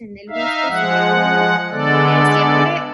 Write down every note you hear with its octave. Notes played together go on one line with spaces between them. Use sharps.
D#4 E5 F5
F3 G#3 F#5
D3 G#3 B3 A4 D5